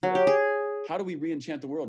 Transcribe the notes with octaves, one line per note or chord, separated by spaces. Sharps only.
F#3
G4
G#4